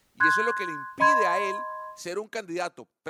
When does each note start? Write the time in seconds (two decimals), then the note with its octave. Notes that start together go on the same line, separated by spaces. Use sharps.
0.20 C6 F#6 G#6
1.00 D#5 B5 C6 G#6